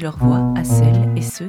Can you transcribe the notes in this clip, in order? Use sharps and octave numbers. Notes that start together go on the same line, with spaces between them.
B2
A#2